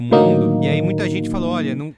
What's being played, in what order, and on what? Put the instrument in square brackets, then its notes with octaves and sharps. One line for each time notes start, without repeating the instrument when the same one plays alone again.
[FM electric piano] A2 D3 D#3 F#3 A#3 D#4